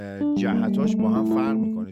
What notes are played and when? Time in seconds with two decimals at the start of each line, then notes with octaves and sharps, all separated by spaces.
0.21 D4
0.37 G3
0.53 A#3
0.68 G3
0.84 A3
1.00 A3
1.16 E4
1.31 E4
1.47 A3
1.63 A3